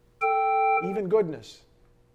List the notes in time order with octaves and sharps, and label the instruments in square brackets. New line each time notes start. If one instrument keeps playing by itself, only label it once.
[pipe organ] A4 G5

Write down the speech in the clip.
even goodness,